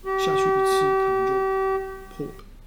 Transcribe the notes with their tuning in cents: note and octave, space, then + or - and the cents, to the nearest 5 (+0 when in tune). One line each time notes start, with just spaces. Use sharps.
G4 -35